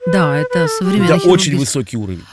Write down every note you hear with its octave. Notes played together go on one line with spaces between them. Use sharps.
B4
B4
A4
G4
F4
G4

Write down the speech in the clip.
Да, это современный это очень высокий уровень.